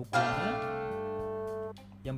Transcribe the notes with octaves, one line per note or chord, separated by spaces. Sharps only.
A3 D4 F5 G5